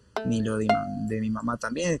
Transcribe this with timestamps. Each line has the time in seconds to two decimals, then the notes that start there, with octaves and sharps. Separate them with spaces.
0.16 A3
0.69 F5